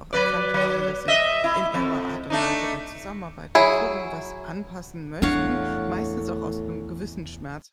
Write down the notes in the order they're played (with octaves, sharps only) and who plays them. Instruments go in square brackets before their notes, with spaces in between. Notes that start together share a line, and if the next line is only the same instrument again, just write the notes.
[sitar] F#3 B4 D5
F#3
D#5 E5
E4
F2
A3 D4 D#4
[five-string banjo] F#3 E4 G#4
[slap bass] E2 [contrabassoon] A2 [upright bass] D4 [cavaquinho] C#5 F5 F#5